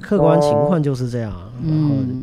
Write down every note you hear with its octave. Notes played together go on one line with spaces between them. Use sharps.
D3